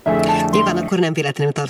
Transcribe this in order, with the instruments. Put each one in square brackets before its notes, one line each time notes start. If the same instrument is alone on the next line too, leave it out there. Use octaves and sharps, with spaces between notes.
[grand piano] F2 D3 A3 E4 G#4 [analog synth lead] E5
[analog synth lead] A5
C6